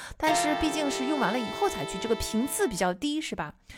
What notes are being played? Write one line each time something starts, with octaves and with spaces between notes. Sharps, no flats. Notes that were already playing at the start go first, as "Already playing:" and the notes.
D#3 G3 E4 F4 G4 A4 A#5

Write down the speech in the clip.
但是毕竟是用完了以后才去，这个频次比较低，是吧？